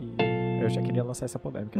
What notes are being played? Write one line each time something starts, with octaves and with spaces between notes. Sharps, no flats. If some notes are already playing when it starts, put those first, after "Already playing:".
B1 F4 A4 F5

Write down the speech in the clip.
e eu já queria lançar essa polêmica.